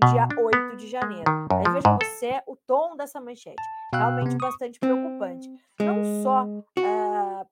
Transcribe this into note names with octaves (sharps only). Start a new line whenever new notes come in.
B2
D4
B3
G#3
D#3
F#2
F3
G#2
A4
A5
B2 F5 G5 E6 F#6
C3 B3
C#6 D#6
C4
G#3
F#4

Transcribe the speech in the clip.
dia 8 de janeiro. Aí veja você o tom dessa manchete, realmente bastante preocupante. Não só uh,